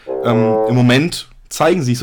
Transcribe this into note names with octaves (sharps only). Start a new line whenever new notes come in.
C2
A2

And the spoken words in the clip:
ähm, im Moment zeigen sie es.